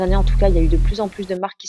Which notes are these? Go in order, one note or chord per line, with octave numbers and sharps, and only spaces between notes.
E1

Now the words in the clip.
années en tout cas, il y a eu de plus en plus de marques qui